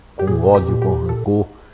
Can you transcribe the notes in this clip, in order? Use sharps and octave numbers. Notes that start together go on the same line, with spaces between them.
G4
A#2 G#4
G4
A#2
G4
A#2 A4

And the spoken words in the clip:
com o ódio, com o rancor,